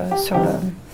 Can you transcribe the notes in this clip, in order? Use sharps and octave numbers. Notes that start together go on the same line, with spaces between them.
G4
C2 C3 D#3 G4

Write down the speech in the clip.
sur le,